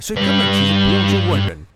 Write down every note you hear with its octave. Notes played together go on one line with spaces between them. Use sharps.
G2 B4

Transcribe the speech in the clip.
所以根本其实不用去问人。